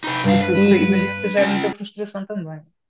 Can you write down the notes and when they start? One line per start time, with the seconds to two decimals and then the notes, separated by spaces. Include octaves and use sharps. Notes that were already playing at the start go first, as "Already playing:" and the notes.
0.04 D#4 B4
0.24 C2 G2 F5
0.41 B4
1.38 G#3 C#4